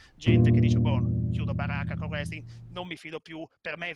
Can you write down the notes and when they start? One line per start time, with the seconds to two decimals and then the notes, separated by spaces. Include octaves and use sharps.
0.27 E2 G2 A#2 E3 A#3 F4